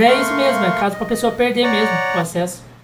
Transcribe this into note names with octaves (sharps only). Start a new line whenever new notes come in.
A3 A#3 F5 C6 C#6
D#5
C#5 D5 F#5 A#5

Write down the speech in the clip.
é isso mesmo, é caso pra pessoa perder mesmo o acesso.